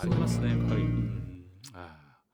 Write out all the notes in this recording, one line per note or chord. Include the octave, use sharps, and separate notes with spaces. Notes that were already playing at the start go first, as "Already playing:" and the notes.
F3
A#1 A#2 E3 F#3
D3
D#3
D#3